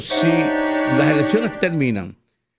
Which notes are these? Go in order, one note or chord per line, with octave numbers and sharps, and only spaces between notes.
D4 D#4 G4 C5 C#5 E5 F#5